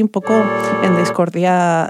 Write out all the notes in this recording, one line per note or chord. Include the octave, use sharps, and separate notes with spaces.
A#2 G3 A4 C#5 D5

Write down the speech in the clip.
un poco en discordia,